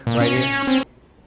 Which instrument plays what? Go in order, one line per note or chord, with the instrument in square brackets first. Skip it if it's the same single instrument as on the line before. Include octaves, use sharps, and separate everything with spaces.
[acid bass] A#2
C#4
C#4
C4